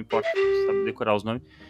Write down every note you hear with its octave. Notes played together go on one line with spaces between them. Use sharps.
G#4
E5
G4